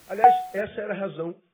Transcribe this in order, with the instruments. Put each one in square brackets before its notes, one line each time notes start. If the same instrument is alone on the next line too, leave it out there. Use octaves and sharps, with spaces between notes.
[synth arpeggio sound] F#5